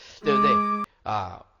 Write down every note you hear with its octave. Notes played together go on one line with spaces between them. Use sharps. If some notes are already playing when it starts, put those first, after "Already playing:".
G#3 D6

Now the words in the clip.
对不对啊？